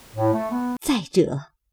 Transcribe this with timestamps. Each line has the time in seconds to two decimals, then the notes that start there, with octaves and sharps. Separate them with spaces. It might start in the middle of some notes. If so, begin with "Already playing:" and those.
0.16 A2
0.33 A3
0.50 B3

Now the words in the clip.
再者，